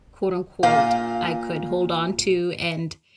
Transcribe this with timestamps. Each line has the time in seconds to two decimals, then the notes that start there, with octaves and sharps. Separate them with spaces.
0.63 A#2 F5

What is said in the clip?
quote unquote, I could hold on to and